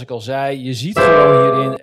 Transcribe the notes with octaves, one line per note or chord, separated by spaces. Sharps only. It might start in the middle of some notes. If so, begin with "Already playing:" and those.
F3 G#3 F4 B4 C5 E5 D6